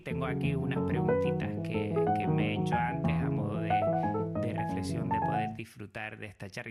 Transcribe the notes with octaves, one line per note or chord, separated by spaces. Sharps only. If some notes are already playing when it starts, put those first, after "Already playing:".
E2 A4
C#3 F#3
E2
C#3 F#3
F#2 A4
D#3 F#3
F#2 B4
D#3 F#3
G#2
E3
G#2 A4
E3
G#4
G#2 F#5
D#3 F#3
G#2
D#3 F#3
E2 G#5
C#3 E3
E2
C#3 E3
G#2
E3
G#2 F#5
E5
E3
F#5
G#2 G#5
A4
E3
G#2 D#5
E3
G#5
F#2
C#3 E3
F#2
A5
C#3 E3 G#5
A2 F#5